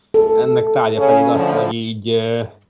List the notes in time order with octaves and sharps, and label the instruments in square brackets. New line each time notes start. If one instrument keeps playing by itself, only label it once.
[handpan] A4
[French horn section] C#3 C#4
A2 D3 F3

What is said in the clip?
Ennek tárgya pedig az, hogy így